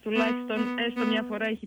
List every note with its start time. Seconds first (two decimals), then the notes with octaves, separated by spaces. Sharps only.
0.15 B3
0.56 B3
0.97 B3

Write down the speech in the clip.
τουλάχιστον έστω μια φορά έχει